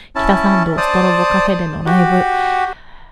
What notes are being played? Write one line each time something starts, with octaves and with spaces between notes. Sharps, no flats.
C#4 E4 A5
C5 D5 A5 D#6
F#4 G4